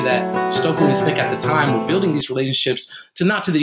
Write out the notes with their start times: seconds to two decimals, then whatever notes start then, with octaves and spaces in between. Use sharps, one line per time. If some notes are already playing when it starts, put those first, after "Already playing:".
Already playing: A3 E4
0.11 F#3
0.34 B3 F#4
0.55 C3
0.77 E3 G3
1.00 B2
1.22 A3 C4
1.43 B2
1.67 A3 C4
1.88 B2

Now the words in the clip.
that Stokely and SNCC at the time were building these relationships to not to the